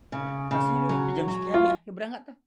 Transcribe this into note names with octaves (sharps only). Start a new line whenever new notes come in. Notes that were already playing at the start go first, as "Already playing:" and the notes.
C#3
C#3
F#3
F#3
F4